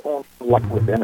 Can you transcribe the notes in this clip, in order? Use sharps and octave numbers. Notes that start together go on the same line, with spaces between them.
A#2
G#2
A#2